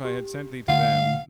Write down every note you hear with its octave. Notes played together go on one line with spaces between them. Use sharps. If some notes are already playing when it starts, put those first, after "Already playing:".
G4
D3 A3 F5 F#5